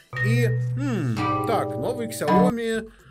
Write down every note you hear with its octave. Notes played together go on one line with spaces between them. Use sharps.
B2 A#6
G#2 G3 B5
D3 F#3 D#5 B5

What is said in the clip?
и, м, так, новый Xiaomi